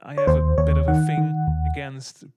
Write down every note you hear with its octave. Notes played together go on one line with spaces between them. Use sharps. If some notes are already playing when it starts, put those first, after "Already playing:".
C#5
D#2 C5
D#2 C#5
D#3 F#5
D#3
D#2